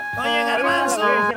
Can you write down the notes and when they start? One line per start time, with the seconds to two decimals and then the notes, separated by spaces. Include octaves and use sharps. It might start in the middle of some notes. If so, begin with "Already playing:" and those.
Already playing: G#5
0.23 A#3
0.62 C#4 F4
1.01 G#3 G#5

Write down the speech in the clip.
Oye, Garbanzo.